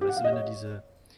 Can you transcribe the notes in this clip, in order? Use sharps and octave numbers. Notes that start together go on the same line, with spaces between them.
G4
F#5
F5
D#5
C#5